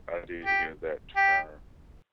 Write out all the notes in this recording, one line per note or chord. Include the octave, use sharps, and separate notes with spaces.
G4
G4